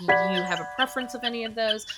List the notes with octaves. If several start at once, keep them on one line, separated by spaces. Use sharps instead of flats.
D5 F#5 B5 G#6 B6